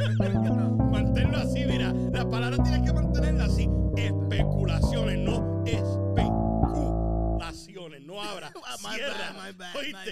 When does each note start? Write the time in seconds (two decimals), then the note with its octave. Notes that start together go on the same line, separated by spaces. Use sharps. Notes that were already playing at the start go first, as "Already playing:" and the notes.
Already playing: A2
0.20 G3
0.34 A2
0.50 B3
0.79 B1 C4
1.24 B1
1.70 B2
2.13 B2
2.58 B1 B3
2.88 E3
3.04 B1
3.18 D#3
3.48 G2
3.93 G2
4.38 G1
4.82 G1
5.27 G2 E3
5.73 G2
6.17 A1
6.62 A1